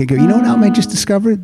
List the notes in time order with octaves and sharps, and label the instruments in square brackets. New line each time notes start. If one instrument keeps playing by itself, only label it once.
[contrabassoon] G#2 [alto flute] A#3 [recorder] B3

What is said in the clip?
I go, you know what album I just discovered?